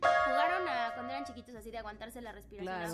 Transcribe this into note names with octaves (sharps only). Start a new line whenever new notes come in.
C#5 D#5 F5 G#6